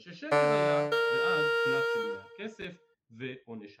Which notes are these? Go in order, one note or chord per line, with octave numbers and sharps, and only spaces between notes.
D3
A#4